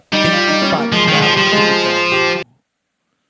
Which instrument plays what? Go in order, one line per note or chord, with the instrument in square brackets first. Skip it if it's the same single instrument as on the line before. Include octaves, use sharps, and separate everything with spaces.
[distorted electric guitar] G3 [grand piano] D#4
[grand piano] F4
D#4
C#4
A#3
[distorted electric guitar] F3 [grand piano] G#3
[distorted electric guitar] D#3 [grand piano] G#3
[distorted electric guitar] F3
[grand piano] G3
[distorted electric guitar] F3
[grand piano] G3
G#3
G4